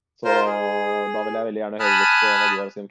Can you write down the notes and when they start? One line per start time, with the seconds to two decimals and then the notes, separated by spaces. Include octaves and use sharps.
0.25 F4 A#4 C5
0.46 G#4
1.80 G#5 A5 B5 D#6 F6 F#6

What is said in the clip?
Så da vil jeg veldig gjerne høre litt eh, hva du har å si om